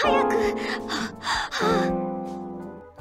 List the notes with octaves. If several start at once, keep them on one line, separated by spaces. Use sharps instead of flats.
A3 A#3 C4 D4 F4 G#4
F3 G3 C4 G4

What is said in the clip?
く。は、は、